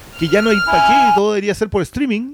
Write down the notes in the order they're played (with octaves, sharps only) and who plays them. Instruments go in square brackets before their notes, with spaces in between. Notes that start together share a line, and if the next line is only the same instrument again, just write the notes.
[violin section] F6
[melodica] E4 [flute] G#5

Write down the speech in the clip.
que ya no hay para qué, y todo debería ser por streaming.